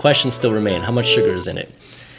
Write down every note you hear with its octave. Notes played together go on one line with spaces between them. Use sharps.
E3 A3 E4 C#5
B3 A4 E5
B2 B3 E4
A3 C#4 A4
E3